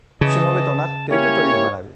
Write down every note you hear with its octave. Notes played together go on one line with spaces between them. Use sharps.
C#3 E3 D#5 A5
A#3 C#4 E4 G4 C#5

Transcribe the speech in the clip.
しもべとなっていくという学び。